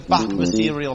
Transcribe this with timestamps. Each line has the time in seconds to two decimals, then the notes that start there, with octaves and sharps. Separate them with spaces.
0.08 F2
0.18 A2
0.27 G2
0.38 F2
0.53 A2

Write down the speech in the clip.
back of a cereal